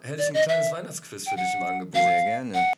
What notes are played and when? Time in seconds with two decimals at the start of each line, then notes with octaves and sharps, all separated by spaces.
0.19 D5
0.34 D#5
0.49 E5
1.26 G5
1.37 F#5
1.95 F5
2.54 F#5